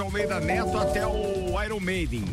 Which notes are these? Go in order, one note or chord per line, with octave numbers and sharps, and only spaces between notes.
A3 D5
F#3 F#5
D5